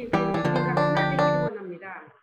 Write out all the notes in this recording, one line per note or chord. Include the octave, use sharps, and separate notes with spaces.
E3 G3 G4
E3 D4
D3 F3
C5
D4
G4
D4